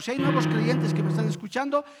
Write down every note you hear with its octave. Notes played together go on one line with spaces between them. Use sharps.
D#3 F3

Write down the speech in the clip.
Si hay nuevos creyentes que me están escuchando,